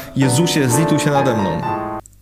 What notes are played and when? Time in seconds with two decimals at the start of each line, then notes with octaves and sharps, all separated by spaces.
0.22 D3 F#3 B3 D4
0.68 A#2 F3 A3 D4
1.15 A#2 F3 A3 D4 G#5
1.39 A#5
1.63 A2 F3 G#3 A5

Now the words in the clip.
Jezusie, zlituj się nade mną.